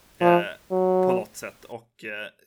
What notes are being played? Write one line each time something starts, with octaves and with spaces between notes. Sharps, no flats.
F3
F#3